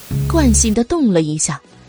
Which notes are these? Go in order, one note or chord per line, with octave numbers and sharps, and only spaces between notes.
C#2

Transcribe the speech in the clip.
惯性的动了一下，